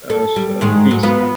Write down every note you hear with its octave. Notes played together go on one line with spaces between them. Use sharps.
A4
G3
G#2 D#3 G#3
F#3
B3 F4 B4